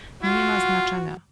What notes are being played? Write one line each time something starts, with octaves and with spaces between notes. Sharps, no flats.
F4 F#4